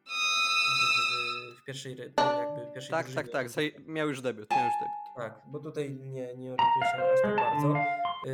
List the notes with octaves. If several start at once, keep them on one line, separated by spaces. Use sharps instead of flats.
D#6 E6
D4
G#5 A5
A#5
F5
C5
G#3
A5
D3
F5
C6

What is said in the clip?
w, w, w pierwszej jakby w pierwszej Tak, tak, tak, miał już debiut, miał już debiut. Tak, bo tutaj nie, nie orientuję się aż tak bardzo,